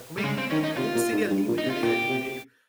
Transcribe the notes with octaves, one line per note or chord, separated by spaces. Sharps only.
G3
C#3 G#3
C4
D#3 C#4
D#4
C3 F4
A#2
G#2
G2
A#2
D#4
C3
F4
A#2 G4
C3